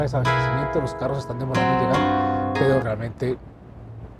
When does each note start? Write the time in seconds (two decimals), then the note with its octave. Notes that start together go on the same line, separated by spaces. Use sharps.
0.25 E4 G#4 A#4 B4 E5 F5
1.54 F#3 C4
1.93 G2 F4 F#4 F5 C6
2.55 G#4 G#5 A#5